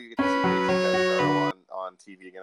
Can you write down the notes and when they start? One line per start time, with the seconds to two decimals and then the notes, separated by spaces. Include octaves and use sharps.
0.19 C#4 B4
0.44 F#3
0.69 F#3 C#5
0.93 F#4
1.19 D3 B4